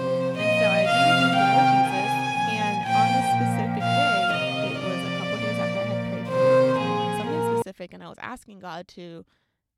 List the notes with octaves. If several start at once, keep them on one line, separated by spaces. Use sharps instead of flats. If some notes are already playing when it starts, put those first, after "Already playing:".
Already playing: C3 F3 C5
A#2 F3 D#5
C3 F3 F5
C3 D#3 G5
C3 D#3 G#5
A#2 F3
A#2 F3 G5
A#2 F3
A#2 F3 F5
C3 D#3 D#5
C3 F3 D5
A#2 F3
A#2 F3
C3 D#3 C5
A#2 F3 G#4
A#2 A#4